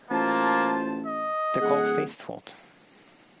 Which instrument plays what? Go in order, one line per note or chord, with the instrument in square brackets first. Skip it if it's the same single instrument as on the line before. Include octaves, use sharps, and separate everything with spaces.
[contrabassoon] A1 [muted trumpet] A#3 [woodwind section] F4 C5 A5
[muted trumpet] D#5
[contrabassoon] D1 [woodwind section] G#4 F#5